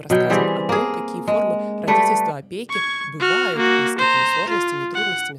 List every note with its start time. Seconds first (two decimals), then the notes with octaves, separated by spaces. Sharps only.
0.10 B2 F#3 G5
0.30 E3 G3 C4 G#4
0.69 A#3 G#4
1.28 G#3
1.87 G3 A3 B4
2.69 C#6 G#6
3.20 F#4 F6
3.56 A#3 F#4
3.98 C5 A#5
4.49 F4
4.94 F#5